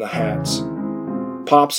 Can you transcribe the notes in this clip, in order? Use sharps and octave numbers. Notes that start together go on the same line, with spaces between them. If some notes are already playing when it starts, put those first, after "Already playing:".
E2 C#3 E3
D#3 G#3 C4 E4
D#3 G#3 C4 E4
B2 G#3 C4 F4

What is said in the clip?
the hats. Pops